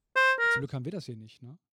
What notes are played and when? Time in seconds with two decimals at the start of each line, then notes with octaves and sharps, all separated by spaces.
0.16 C5
0.39 A#4